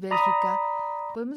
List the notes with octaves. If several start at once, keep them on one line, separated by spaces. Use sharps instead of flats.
D5 A#5 B5 D#6